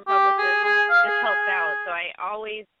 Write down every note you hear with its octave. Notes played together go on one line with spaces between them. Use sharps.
G4
G#4
G#4
F5
G#4
G#4